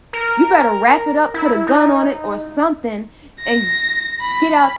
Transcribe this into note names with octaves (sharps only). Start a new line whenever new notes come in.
A#4
E4
D#4
A#6
B5